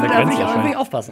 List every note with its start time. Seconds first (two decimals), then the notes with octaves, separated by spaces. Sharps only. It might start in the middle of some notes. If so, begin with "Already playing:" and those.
Already playing: A3 C4 D4
0.08 E4
0.27 A3